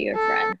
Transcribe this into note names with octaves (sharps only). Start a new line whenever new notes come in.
A4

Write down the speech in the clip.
your friend